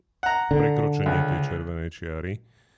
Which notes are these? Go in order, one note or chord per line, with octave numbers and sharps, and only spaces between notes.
F#5 A#5
D3
C#2